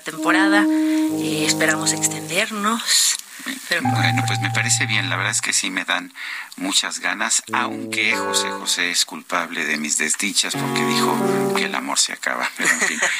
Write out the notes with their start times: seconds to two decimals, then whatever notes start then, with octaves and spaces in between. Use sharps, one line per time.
0.16 D#4
1.09 G#2 D#3
3.84 A#2 G5 G#5
7.49 A2
8.11 G2 A4 B4 C#5
10.55 C#3 A#3 F#4
11.20 G3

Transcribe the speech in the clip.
temporada. Eh, esperamos extendernos. Bueno, pues me parece bien, la verdad es que sí me dan muchas ganas, aunque José José es culpable de mis desdichas porque dijo que el amor se acaba, pero en fin,